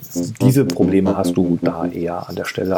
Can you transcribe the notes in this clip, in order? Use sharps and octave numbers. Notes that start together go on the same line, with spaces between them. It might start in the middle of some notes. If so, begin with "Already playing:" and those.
F2
G2
F2
F2
F#2
G2
F2
F2
F2
F2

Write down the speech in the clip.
diese Probleme hast du da eher an der Stelle.